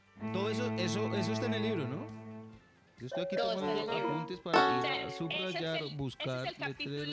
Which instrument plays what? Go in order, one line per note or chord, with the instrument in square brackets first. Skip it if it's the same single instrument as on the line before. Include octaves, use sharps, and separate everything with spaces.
[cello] A2 A3
[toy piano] C#5 E5 G5
C#5 D#5
[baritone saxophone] D3
A#3
[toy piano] E4 A#4 B5
[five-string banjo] C#4 F#4 A4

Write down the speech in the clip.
Todo eso, eso, eso está en el libro, ¿no? Yo estoy aquí tomando apuntes para ir a subrayar, buscar